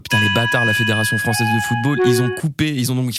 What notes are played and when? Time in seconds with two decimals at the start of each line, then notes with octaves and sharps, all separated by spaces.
0.11 B5 G#6 D#7 F#7
1.29 F#5
1.35 G#5
1.97 F#4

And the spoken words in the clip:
Putain, les bâtards, la Fédération française de football, ils ont coupé, ils ont donc ils